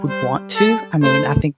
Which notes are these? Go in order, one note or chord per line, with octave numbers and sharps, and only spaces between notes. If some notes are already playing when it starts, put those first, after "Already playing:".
Already playing: G3
C5
A4
A3 C5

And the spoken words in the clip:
would want to. I mean, I think